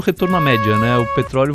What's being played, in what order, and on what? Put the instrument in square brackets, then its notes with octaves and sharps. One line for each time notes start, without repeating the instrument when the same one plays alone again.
[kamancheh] C#5